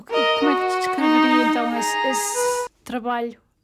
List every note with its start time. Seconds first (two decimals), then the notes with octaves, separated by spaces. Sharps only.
0.11 A#4 D#5
0.43 F#4
1.00 D#4
1.72 G#4 A#5
2.34 B4